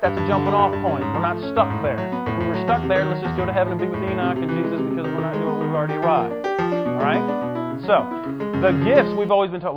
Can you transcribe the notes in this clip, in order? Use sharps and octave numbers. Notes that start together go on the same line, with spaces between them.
G2
G2
D3
G3
G2
G2
C#4
G#2
F3
A3
C#4
G#2
A2
A2
F#3
B3
A2
A2
F#3
E2
C3
D#3
F#3
E2
A2
A2
F3
G#3
A2
A2
C3
C3
E3
G#3
C3
C3
D#3
D#3
G#3
B3
D#3
D#3
G4
F3
A#3
D4
G4
F3
D4
B2
G#3
B3
D4
B2
E4
C#3
F#3
B3
E4
C#3
G#3
F#2
C#3
F3
G#3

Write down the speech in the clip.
That's a jumping off point. We're not stuck there. If we were stuck there, let's just go to heaven and be with Enoch and Jesus because we're not. Well, we've already arrived. All right. So the gifts we've always been taught.